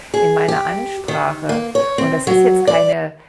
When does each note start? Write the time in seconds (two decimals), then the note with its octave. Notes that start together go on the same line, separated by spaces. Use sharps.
0.14 G#4
0.48 G4
1.08 D#3
1.49 A#3
1.75 C#5
1.98 C4
2.27 F#3
2.67 D5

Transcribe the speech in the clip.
in meiner Ansprache. Und das ist jetzt keine,